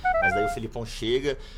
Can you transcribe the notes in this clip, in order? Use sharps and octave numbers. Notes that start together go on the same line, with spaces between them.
F#5
E5
G5
F5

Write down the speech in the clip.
Mas daí o Filipão chega,